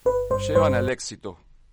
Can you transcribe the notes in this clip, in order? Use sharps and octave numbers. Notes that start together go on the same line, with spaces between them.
G1 B4
G2 C5
G2 C5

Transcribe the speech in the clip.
llevan al éxito?